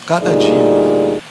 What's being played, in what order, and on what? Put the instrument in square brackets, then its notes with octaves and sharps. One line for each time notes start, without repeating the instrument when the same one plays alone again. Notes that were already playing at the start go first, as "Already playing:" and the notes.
[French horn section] D2 A#2 G3 D#4 G#4 D5